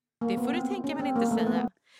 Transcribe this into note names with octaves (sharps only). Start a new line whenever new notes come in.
A#3
B3
C4
C#4
C4
A#3
A3
B3